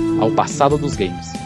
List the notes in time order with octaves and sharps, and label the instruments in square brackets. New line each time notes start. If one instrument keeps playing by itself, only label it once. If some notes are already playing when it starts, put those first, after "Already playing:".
Already playing: [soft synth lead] E4
[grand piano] E3
D3
E3
D3
E3
E3